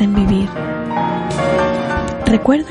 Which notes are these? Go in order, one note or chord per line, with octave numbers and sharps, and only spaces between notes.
F2
D#3 A#3
A#5
F2 D#5 G#5
D#3 A#3 C#5 F5
F2
D#3 A#3